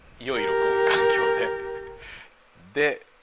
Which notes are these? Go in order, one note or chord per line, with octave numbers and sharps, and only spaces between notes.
G4 A#4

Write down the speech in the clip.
良い録音環境でで